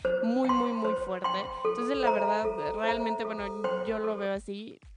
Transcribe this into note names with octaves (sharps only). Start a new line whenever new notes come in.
C5
G5 C6
C5
G5 C6
A4
C5 E5 A#5
A4
C5 E5 A#5
A4
C5 G5 C6
A4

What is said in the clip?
muy, muy, muy fuerte. Entonces, la verdad, realmente, bueno, yo lo veo así.